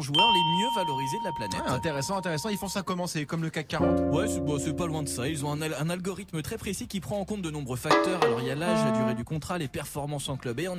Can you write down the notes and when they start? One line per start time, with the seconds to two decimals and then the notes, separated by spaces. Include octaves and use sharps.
0.15 A#5 G7
3.80 F2 C#4 F4 C5 D5
7.91 E4 G#4 D5
8.22 A#3
8.67 A3